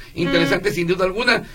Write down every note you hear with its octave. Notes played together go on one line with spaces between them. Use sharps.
C#4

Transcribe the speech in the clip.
Interesante sin duda alguna.